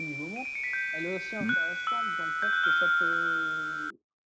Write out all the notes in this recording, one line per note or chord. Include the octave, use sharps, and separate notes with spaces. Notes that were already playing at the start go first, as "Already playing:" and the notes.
Already playing: D7
D#7
D7
C#7
B6
G6
F#6
E6
G6
F#6
F6
F6
F#6
F#6
F6